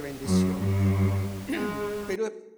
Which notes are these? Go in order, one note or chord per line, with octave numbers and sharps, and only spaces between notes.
F#2
G2
G#3